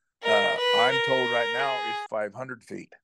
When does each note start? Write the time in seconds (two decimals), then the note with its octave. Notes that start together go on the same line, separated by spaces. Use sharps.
0.23 A#4
0.57 B4
0.91 A#4
1.59 G#4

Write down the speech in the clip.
Uh, I'm told right now it's 500 feet.